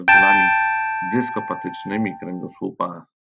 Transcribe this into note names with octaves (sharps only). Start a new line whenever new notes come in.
G5 A5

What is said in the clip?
z bólami dyskopatycznymi kręgosłupa,